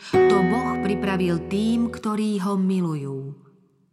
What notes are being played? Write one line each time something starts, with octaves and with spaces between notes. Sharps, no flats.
E2 F#4